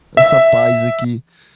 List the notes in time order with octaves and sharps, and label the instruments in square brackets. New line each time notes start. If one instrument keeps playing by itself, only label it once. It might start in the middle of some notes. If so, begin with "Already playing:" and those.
[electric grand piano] E5